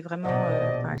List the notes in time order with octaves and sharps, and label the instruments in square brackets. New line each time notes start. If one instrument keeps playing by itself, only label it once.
[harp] A#1 B2 [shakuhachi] C5 [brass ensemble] D5 D#5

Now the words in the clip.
vraiment, enfin, elle